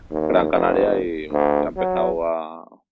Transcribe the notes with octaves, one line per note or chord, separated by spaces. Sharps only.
D#2
F1
D2
F#3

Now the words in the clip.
Gran Canaria y, ha empezado a,